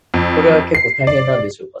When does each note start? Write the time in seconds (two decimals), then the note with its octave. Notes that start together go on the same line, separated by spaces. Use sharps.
0.14 F2
0.75 C7
1.07 D5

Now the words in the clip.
これは結構大変なんでしょうか？